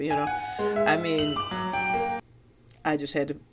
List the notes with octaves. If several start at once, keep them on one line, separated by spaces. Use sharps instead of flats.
G#5
F#5
G#3
E5
F#7
D6
F#3
G5
A#3